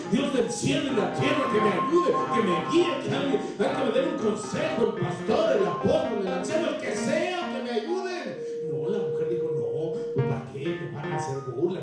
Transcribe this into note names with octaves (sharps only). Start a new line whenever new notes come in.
F3 G#5
C3
D#3 C6
D#3
C3
A#2
F3
D#3
C3
F3
D#3
C3
D#3
A#2
D#3
C3
D#3
C3
G#3
F3
D#3
C3
D#3 D#6
F3
A#2
C3
C3
D#3
F3
F3
G#3
F3
G#3 C6
C4
C4
A#3 F5
C4 D#5
G#3
A#3 D#5
G#3
A#3
A#3
G#5
F5
D#5
C5
A#4
A#3
F3
F3
D#3 A#5
D#6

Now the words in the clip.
Dios del cielo y la tierra, que me ayude, que me guíe, que alguien, que me dé un consejo, el pastor, el apóstol, el anciano, el que sea, que me ayuden. La mujer dijo, no, pues ¿para qué me van a hacer burla